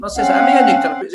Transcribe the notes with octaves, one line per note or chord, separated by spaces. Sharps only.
C4 C#4 F5 F#5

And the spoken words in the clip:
Man säger så här, men jag är nykter alkoholist.